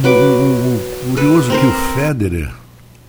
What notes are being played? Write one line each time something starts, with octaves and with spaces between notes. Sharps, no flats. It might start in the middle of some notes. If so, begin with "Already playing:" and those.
F#3 B4 D6
A4 B4
C4 A#4 C5